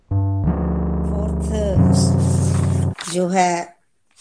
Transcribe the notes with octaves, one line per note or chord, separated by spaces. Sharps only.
G2
D2 F3
F#2 C3 D#3 F#3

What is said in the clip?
फोर्थ, जो है,